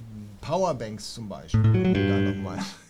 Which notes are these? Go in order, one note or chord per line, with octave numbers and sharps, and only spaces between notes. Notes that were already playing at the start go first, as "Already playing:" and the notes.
A2
A2
F#3
F#3
G2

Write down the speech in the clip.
Powerbanks zum Beispiel, um da nochmal